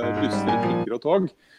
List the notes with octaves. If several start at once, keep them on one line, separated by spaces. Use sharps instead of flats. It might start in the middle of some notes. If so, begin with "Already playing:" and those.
G#2
G#2
G3
A#2 G#5
F3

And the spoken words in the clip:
busser, trikker og tog.